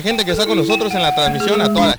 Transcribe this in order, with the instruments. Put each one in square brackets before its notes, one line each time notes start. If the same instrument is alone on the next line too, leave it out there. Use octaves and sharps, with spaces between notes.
[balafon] G5
A4
E4
G5
F#5
F#5
A3
G#4
G#3
D4